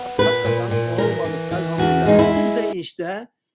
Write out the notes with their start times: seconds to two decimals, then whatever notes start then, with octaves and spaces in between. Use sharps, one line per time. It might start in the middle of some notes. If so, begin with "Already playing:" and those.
Already playing: B3
0.18 A#2 B4
0.45 A#2
0.71 A#2
0.98 E3 A#4
1.25 E3
1.51 E3
1.78 E2 F#4
2.05 G#3 D#4
2.19 E4
2.32 G#3